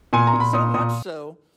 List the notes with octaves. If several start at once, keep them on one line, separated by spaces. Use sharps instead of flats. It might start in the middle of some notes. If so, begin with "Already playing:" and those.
A#2 G#5
A#5
A#2
B5
A#2 D#6
A#2 D#6